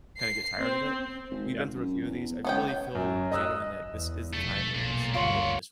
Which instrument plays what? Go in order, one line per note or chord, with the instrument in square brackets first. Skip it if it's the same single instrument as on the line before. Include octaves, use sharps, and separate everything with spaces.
[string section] C7
C4
[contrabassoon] G#1
F#2
E2
[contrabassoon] C#2 [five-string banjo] B3 C#4 G5
[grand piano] F#2
D#5 D#6 E6 F#6
[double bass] E2
[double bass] F1 B2 [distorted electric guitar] A3
[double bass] B1 [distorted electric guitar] A#2
[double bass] G1 D2 [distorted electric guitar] A#3 F#5 [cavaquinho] F4 C#5 C6